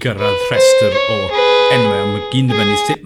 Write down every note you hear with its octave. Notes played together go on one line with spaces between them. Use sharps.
B4
C5
C#5
G#4 B4
G#4
G#4 G#5